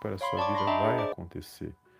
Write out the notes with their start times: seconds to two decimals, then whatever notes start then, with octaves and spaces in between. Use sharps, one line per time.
0.21 C#5 F5 B5 C6
0.37 D5 A5 C#6 D6
0.55 B5 C6 A#6
0.67 D4 D#5 E5 G5 A5 A#5
0.80 G#4 D#5
0.98 C5 D5 D6